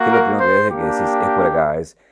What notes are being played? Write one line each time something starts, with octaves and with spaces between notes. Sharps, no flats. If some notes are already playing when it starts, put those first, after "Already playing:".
Already playing: A#3 F#4
A#4
C5
A#3 D4 G4